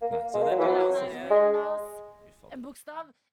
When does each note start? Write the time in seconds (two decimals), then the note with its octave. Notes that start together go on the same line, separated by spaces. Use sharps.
0.01 A#3
0.12 A#3
0.34 G#3
0.42 A#3
0.51 F#3
0.59 E3
0.67 F#3
1.30 G#3